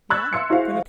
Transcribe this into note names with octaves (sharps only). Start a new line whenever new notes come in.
B5 C#6 E6 F#6 G#6 A6
E5 F5 C6 E6 G#6 C#7
E4 F#4 G#4 C5 F5